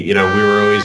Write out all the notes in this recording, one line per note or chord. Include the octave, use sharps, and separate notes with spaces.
G4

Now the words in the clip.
You know, we were always